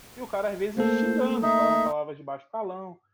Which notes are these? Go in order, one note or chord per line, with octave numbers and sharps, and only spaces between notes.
A3 A#3 A4 C5
D#4 E5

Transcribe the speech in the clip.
E o cara, às vezes, xingando, falando palavras de baixo calão.